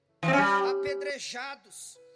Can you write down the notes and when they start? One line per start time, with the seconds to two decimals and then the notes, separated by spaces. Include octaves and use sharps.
0.23 E3
0.28 C4
0.33 C#4
0.38 G3